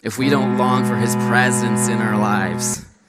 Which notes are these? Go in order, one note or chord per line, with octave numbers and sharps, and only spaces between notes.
B2 G#3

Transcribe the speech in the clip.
If we don't long for his presence in our lives,